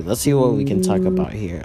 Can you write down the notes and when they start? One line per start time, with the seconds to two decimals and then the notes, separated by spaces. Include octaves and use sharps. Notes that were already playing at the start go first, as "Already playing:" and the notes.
0.25 C#3
0.72 F#3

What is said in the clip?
Let's see what we can talk about here.